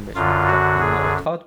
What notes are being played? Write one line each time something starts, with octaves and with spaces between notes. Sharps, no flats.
F#2 D3 F4
F#4
G#4